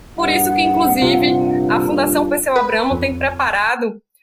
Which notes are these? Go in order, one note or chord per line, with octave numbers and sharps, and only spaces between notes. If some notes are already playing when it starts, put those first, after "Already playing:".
A#1 G2 F#5
C3 F4
B4
F2